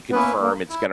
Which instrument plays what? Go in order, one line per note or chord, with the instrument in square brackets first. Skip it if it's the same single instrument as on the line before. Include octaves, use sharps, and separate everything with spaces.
[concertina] A#3 C#4 E4 B4 [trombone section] B3
[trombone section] A#3
[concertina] E4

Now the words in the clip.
confirm it's going